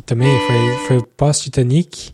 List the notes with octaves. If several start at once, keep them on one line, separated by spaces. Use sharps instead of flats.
D4 B4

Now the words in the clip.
também foi, foi pós-Titanic.